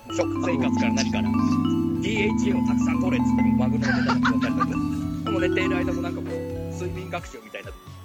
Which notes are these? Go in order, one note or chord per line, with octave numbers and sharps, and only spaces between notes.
G2 E4
D4
E3 C4
B3
G2 A3
A3
E3
G2 A3
B3
D4
E3 C4
D4
E2 E4
B2
E2 A3
B3
B2 B3
A3
E2 B3
D4
B2 C4
B3
E2 A3
B3
A3
B2
F#2
B3
E3
B3
F#2 C4
E3 D4
F#2 D4
E3
F#2 E4
F#4
E3 F#4
C4
D4
F#2
E3
F#2 B4
E3
F#2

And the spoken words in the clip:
もう食生活から何から。DHA をたくさん取れっつってね、マグロのネタに言わされたけ ど。もう寝ている間もなんかもう、睡眠学習みたいな